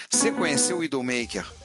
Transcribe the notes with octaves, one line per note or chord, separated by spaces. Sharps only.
B3
C#4
B3
B3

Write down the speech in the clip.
Você conheceu o Widowmaker?